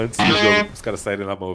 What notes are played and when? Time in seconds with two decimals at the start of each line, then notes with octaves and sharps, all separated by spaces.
0.19 G#2
0.24 F#2
0.29 D#3
0.34 G#3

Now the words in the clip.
antes do jogo para os caras saírem na mão?